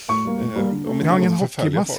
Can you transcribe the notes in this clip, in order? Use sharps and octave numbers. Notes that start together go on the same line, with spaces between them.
A2 C#6
G3 A#3
A2
G3 A#3
D3
A3
D3
A3